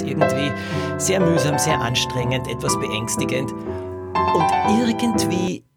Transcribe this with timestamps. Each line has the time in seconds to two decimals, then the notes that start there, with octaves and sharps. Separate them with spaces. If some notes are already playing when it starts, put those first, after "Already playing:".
Already playing: G2 E3 G3
0.21 G2 E3 G3 C5 E5
0.71 F#2 D3 F#3
1.20 F#2 D3 F#3 B4 D5
1.37 C5
1.53 F#5 A5
1.69 D2 C3 F#3 A5 C6
2.18 D2 C3 F#3
2.68 A2 E3 G3 B5 D6
3.17 A2 E3 G3
3.66 F#2 F#3
4.15 F#2 F#3 A5 C6
4.28 A5 C6
4.40 G5 B5
4.52 F#5 A5
4.64 A2 E3 G3 G5 B5
5.14 A2 E3 G3